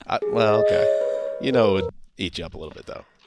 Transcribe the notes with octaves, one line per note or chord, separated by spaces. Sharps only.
G#4
D#5
C#5
B4
B4
A#4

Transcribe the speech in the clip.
Uh, well, okay. You know, it would eat you up a little bit, though.